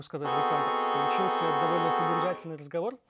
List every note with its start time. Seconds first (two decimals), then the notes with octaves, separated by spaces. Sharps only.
0.24 B3 C4 D#4 F#4 G#4 A4